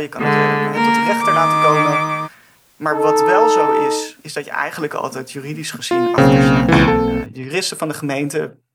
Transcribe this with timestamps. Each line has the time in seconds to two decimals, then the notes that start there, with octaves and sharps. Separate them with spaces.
0.20 D3 G#3
0.75 A#3 A#4
1.22 D#3 D6
2.91 D#4 A4
5.91 F4
6.18 B1 C#3 A#3 C4
6.68 C#2 E3
6.88 A4